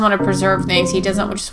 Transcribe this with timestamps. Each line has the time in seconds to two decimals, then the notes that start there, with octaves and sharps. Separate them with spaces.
0.19 C#3 A#4
0.38 C#3
0.56 F2
0.75 F2 C5
0.94 G#3
1.14 G#3